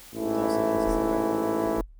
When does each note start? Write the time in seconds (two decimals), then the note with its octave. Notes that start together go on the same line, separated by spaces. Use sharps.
0.14 A1 G#2 E3 A3 E4